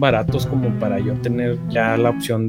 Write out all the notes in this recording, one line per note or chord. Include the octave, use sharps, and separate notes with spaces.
E3
B2
B2
G#3
B3
B2
B2
E3
E3
A3
C#4
E3